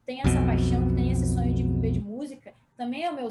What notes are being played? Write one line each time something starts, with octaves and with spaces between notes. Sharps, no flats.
B1 F2 B2